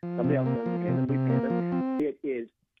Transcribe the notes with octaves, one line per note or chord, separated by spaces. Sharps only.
F3
C3
A#3
F3
C3
C3
A#3
F3
C4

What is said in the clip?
Somebody else doesn't pay them. We pay them. It is